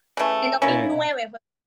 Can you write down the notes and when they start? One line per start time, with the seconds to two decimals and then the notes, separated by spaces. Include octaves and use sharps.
0.17 C#3 E3 A3
0.62 A#3 C#4 E4